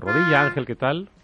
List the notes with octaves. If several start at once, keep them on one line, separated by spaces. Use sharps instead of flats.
F4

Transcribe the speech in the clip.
Rodilla. Ángel, ¿qué tal?